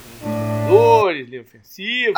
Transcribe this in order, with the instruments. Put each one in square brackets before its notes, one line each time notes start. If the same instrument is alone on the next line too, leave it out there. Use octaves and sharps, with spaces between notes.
[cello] A2 [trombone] D4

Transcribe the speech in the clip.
Em recebedores, linha ofensiva.